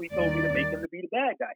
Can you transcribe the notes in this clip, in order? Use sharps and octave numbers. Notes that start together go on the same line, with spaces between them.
D#2 D#3 G3 D5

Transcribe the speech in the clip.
He told me to make him to be the bad guy.